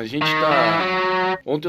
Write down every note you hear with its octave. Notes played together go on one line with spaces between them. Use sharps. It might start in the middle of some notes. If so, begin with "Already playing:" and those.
D#3
E3
F#3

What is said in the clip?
a gente tá ontem